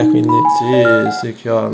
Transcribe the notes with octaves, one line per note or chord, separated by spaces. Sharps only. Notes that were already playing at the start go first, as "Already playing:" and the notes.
D#4
B5
G#5
D5
F6
F#5